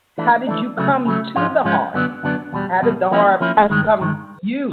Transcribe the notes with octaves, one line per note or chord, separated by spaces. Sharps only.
E3 A3 D4
E3 A3 D4
C#3 F#3 A3
C#3 F#3 A3
G#2 F3 G#3 C#4 F4
G#2 F3 G#3 C#4 F4
F#2 D3 F#3 B3 D4
F#2 D3 F#3 B3 D4
E2 B2 G3
E2 B2 G3
F3 A#3 C#4 E4
F3 A#3 C#4 E4
G2 D#3 G#3
G2 D#3 G#3